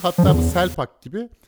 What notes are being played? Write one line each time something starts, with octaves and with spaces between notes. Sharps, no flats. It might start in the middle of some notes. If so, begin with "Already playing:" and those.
F3
F#2
D3
E2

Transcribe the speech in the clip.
Hatta bu Selpak gibi